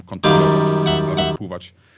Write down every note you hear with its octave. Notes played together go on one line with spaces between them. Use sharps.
F#2 D#3 G3 F5 G5
E5 F#5
E5 F#5